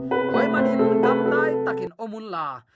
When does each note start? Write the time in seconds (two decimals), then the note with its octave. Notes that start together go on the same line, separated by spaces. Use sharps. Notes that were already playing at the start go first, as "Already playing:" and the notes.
Already playing: C3 B3
0.11 B4
0.29 C5
0.34 A3 B4
0.57 C4 C5
0.79 C3 A4
1.03 B4
1.25 F#3 A4